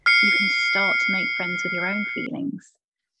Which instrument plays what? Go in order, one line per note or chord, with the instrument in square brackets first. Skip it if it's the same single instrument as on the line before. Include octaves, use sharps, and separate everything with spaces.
[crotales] F6 C7 C#7